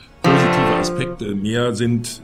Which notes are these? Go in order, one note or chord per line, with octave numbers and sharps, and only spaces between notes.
G2 D3 F3 A3